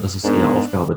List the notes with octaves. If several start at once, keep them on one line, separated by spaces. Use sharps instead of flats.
G#2 B3 D4 A#4